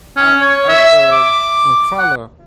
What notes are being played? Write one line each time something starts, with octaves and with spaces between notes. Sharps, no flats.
C#4
C#5
E5
D6
F#5